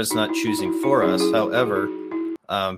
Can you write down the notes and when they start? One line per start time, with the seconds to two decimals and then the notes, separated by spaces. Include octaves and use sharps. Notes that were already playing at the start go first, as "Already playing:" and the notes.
0.11 D#4 F#4
0.29 E4
0.47 D#4
0.59 F#4
0.65 E4
0.83 D#4 F#4
1.02 F#3 C#4 E4 G#4
1.20 E4 G#4
1.57 F#4
1.66 G#4
1.76 D#4 F#4
2.11 E4